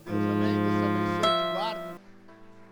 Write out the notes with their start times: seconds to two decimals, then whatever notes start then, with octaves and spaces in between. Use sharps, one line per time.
0.10 G#2 F3
1.23 E5